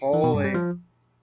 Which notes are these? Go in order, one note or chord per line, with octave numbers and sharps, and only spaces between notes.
E3
B2
G2
G3
F3